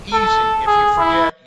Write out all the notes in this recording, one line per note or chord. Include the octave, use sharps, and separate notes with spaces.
A4
G#4
E4